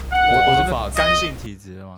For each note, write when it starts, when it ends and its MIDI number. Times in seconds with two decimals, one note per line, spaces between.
0.12 0.65 78
0.96 1.25 75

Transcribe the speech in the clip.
我我的是发干性体质的吗？